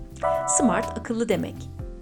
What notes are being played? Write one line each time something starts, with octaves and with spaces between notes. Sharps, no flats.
D5 E5 F#5 B5